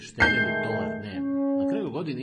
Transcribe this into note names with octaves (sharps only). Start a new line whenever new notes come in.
D#3 G#3 A3 G6 C7
C#4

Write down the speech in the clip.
štedeli dolar dnevno, na kraju godine